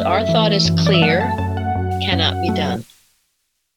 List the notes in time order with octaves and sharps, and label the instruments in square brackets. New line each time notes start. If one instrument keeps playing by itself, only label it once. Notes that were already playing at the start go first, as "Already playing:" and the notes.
Already playing: [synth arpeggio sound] F#2 A3 E5
E3
F#2
D5
E5
A3 F#5
A5
F#2 A5
F#5
F#2
F#2
A3